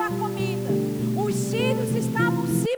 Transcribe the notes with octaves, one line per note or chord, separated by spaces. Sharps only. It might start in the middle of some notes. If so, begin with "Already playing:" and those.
Already playing: F4
B2 G3
B2 G3
D3 A3 G4
B2 A3
C3 G3
B2 A3 A4
C3 E3 A3
C3 E3 A3 F4
C3 F3 A3 E4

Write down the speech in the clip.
à comida. Os sírios estavam se